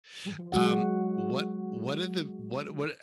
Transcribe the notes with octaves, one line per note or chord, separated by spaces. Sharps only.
F#3 G#3 F#4 F#5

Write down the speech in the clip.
mm-hmm. um, what what are the what what?